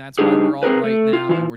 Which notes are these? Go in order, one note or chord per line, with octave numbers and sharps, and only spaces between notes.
G3 D4 D#4 G4 G#4
C4 G#4 A#4 B4
A3
F4
E3 F4